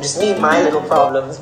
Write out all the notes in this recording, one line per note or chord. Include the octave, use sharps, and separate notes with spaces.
G4 E5
A3 G#5
C#4 D4 B4
F#3
G#4 C5